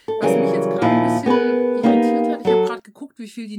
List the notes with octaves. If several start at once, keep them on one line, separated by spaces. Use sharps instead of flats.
A4
C#3 E3 F#3 G3 G#4 A#4
D#2 A#2 F3 D#4 E4
B3 G#4 A#4 B4
A#3 B3 D#4 G4 D5 D#5
F#3 A4